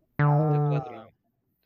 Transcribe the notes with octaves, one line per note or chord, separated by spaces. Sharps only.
D3
D#3
D3